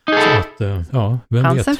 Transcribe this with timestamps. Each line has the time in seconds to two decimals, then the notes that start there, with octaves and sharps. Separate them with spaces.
0.08 D#4
0.12 G#4
0.17 A4
0.21 E4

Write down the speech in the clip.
Så att, eh, ja, vem Chansen vet.